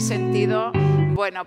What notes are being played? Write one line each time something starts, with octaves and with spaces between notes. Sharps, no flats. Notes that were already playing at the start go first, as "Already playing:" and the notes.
Already playing: B2 A3 C4
F#4
G2 D3 F#3 G4
E4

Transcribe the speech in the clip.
sentido, bueno,